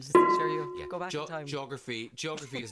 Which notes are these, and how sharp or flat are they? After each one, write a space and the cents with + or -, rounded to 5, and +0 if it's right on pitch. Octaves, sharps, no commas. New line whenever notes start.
F#4 -40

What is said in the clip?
just sure you Yeah, go back Geo- in time. Geography, geography is